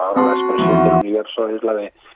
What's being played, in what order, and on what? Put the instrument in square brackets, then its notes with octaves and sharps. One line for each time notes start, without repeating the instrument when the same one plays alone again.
[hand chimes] C4 A5 C6 [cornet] F#4
[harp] E2 F3